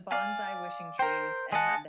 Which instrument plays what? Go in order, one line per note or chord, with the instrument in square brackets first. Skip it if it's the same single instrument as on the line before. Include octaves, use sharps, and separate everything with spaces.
[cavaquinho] D5 F5 G#5
[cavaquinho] A#4 G5 [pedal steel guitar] C5
[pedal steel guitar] G#3 D#5 F#5 [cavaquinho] G#5 A5